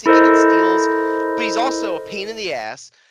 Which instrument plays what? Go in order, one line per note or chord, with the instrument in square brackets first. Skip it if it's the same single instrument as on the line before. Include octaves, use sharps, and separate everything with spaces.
[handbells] E4 A4 A#4 C5 D#5